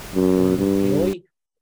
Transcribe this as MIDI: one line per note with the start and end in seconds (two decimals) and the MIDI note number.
0.15 0.54 42
0.57 1.11 43